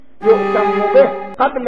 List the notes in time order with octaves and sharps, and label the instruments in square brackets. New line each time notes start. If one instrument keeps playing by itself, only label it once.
[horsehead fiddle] G3 G#4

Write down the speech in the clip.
يؤتم به قبل